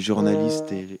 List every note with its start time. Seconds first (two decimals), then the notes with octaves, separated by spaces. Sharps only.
0.16 D#3